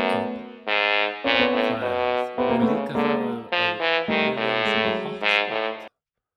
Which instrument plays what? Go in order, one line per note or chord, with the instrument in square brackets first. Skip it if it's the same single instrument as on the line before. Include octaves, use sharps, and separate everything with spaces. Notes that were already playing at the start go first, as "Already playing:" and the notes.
Already playing: [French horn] F#2 [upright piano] A3 B3
[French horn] G#2
[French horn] A#2 [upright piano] C#4
[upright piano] C4
B3 C#4
[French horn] A2
B2
[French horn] C3 [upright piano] B3
[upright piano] A#3
[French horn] C#3 [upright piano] A3 B3
[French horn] D3 [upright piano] G#3 A#3
[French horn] F3
E3
[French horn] D#3 [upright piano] G3 A3
[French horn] A2
[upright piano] G#3
A3
F#3 G#3
[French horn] G#2
A2